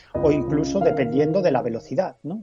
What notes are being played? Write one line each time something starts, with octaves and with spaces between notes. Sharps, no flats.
C#2 D#5
C#3
D#3 F5
D#3